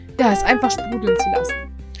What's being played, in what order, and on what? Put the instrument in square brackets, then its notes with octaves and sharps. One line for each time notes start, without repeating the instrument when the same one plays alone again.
[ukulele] B4
G4
G#4
G4
F5
F#4
A#4
G5
B4
C#5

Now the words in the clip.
ja, es einfach sprudeln zu lassen.